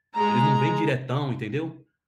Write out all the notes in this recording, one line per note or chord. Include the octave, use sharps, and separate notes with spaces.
G#3 A#5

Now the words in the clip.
Eles não vêm diretão, entendeu?